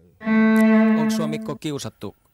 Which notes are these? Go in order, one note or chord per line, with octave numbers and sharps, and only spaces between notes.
A3